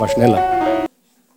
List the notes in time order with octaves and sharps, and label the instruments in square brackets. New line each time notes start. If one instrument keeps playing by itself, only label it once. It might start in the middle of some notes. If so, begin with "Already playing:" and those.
Already playing: [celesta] A5
C#5
F#5
[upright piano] F#4 [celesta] F#5
[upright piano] F4 [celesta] F#5
[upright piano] D#4
[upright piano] E4 [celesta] C#5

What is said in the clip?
war schneller.